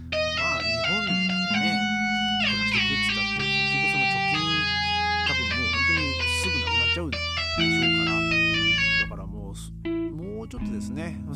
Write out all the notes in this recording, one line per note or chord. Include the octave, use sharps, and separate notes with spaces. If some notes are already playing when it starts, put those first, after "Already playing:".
D#5
E5
E5
F5
F5
F5
F#5
C5
F#4
G4
G4
G#4
C5
D5
C#5
C5
B4
B4
A#4
D5
E5
F#5
F5
E5
D#5
D5
C#5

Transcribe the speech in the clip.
まあ日本でね暮らしていくっつったって結局その貯金多分もう本当にすぐなくなっちゃうんでしょうから、うん、だからもうもうちょっとですね。